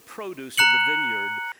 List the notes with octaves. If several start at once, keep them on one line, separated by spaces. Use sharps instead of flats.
A#5 F#6 C#7 F#7